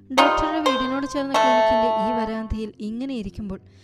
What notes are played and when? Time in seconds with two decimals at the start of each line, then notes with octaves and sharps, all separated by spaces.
0.18 G3 D#4 F4
0.66 C5
1.34 A3 E5